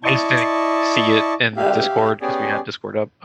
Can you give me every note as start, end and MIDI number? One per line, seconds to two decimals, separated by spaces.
0.04 1.34 64
0.04 1.34 74
0.04 1.34 75
0.04 1.34 81
0.04 1.34 85
1.57 2.10 67
1.57 2.10 76
1.57 2.10 77
2.22 2.59 59
2.22 2.59 61
2.22 2.59 67
2.22 2.59 68
2.22 2.59 74
2.22 2.59 80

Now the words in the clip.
I just didn't see it in oh, Discord because we had Discord up.